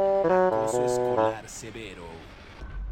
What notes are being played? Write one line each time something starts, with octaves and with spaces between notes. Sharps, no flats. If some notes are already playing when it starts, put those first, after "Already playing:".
Already playing: G3
E3
F#3
A2
B2
A2